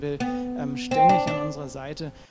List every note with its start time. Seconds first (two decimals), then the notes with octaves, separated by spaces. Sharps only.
0.20 B3
0.91 C4
1.09 D4
1.27 D4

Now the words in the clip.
will, ähm, ständig an unserer Seite.